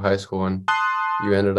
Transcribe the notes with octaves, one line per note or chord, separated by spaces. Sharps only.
A5 C6 D#6 F#6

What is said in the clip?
high school, and you ended